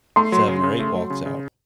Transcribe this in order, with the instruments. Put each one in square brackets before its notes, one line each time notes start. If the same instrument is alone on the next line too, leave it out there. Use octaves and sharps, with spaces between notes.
[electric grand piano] A3 [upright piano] C6
[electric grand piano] F#3
C#3
C#3
A3
F#3
C#3
C#3